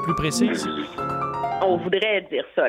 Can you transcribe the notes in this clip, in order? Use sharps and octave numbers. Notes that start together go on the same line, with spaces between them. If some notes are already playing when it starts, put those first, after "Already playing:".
Already playing: C#3 G3 C#6
D6
A#2 F3
E6
C#3 F3 E6
E6
D6
A#5
F5
G5
A2 E3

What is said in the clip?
plus précise? On voudrait dire ça.